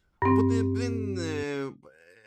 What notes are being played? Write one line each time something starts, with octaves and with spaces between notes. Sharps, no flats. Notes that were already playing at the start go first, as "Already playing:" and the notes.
G2 C4